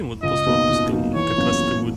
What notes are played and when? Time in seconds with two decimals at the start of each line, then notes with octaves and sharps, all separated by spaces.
0.23 C#2 D#5
0.46 B2 A#3 D#4
0.69 C#2
0.92 B2 A#3 D#4
1.15 E2 C#5
1.38 B2 F#3 A#3 C#4
1.61 E2